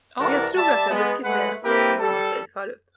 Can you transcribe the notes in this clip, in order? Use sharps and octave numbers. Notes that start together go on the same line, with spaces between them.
C2 E3 A#4 D5 F#5 A5
G3 D5 E5 A5
G#3 B3
G#3 A3 B4 F#5
A#3 C4 E4 G4 A#4 B4
G3 A4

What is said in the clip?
Ja. Jag tror att jag har druckit det hemma hos dig förut.